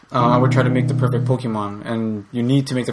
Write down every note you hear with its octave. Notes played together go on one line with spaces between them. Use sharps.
B2 D#3